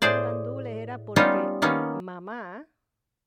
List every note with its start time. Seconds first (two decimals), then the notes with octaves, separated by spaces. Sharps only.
0.02 A2 G#4 C5 D5
1.16 G3 B3 C#4 D#4 F4 D#5
1.62 D#3 A#3 B3 C#4